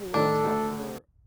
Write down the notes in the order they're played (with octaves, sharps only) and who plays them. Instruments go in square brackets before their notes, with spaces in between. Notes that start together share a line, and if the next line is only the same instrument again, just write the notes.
[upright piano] A2 D#3 [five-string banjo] D4 [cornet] A4
[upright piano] D2 A3